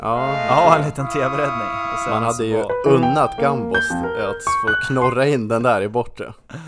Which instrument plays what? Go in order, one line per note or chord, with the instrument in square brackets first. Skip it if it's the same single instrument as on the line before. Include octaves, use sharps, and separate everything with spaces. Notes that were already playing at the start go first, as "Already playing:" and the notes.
[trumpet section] G#3 A3 D#5 F5
E4 F5 C#6 D#6
[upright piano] B4
E3
G5
A#3
G6
F2
A#4
C#6
F#6
C6